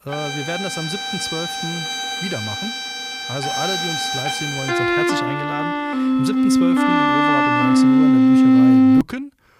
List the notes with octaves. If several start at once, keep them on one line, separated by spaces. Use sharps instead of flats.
G5
G5
G5
F4
D4
C4
C4
D4
C4